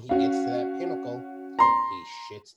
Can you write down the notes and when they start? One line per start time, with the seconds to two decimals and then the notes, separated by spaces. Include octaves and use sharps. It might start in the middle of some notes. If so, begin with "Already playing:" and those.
0.09 C#4 F#4 F5
1.59 A#5 C6